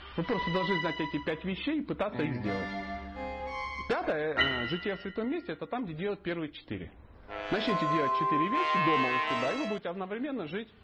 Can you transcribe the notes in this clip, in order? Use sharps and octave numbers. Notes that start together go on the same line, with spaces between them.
B5
B2
G3 D4 F5
C4 G#4
C6 C#6
F6 A#6 B6 F7 F#7
G#2 B4 E5
C6
G4
D#3 D#4 G4 F5
A3
E5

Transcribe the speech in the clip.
Вы просто должны знать эти пять вещей и пытаться их сделать. Пятое. Э, житие в святом месте. Это там, где делают первые четыре. Начните делать четыре вещи дома у себя, и вы будете одновременно жить